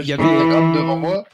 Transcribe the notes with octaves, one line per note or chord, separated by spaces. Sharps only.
E3